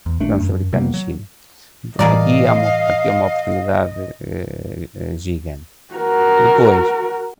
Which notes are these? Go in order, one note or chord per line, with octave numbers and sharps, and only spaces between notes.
E2
G#1 A3 D4
F#2
C3 G3 A#3 B3
F#3
A2 E3 G3 G#4 A#4 D5 D#5 F5
F#4 A#4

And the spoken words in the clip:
e vamos fabricar na China. Aqui há uma, aqui há uma oportunidade eh, eh, gigante. Depois,